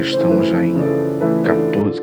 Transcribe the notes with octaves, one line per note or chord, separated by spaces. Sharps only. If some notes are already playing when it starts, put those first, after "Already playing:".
Already playing: C#3
E3 A3 E4 B4
C#3
E3 A3 E4 B4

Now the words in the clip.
estamos já em 14,